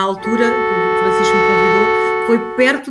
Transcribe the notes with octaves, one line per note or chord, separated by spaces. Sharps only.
F#4 A4